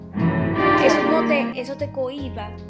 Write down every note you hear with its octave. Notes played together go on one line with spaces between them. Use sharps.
F#2 A2 C3 E3
D4 D#4 F4 G4 G#4 D5
A#3